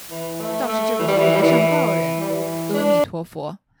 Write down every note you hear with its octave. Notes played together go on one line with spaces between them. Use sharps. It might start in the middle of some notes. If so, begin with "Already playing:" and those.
E3
A3
A3
E3
G3
E3
G3
E3
E3
G3
E3
D4